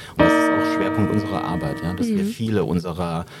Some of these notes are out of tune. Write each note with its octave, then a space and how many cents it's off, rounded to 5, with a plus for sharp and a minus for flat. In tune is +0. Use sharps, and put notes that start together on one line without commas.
A#3 -15 D#4 +25 D5 +0